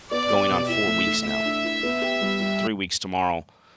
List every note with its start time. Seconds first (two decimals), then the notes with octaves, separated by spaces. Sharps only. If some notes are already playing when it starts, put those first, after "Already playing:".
0.11 B3 D5
0.30 G4
0.50 B2
0.68 E3 E5
0.87 A3
1.07 E4
1.26 A3 E5
1.45 D4
1.64 E3
1.83 B3
2.02 G4
2.21 G3
2.40 G3